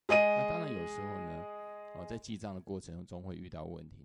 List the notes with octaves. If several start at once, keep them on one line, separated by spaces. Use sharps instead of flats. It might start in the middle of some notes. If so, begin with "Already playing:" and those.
G#3 G#4 D#5 D#7